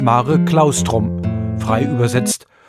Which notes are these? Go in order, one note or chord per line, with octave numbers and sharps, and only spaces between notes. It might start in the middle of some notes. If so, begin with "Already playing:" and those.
Already playing: G#3
F3
F2
A2
B3
G#3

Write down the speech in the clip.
Mare Claustrum, frei übersetzt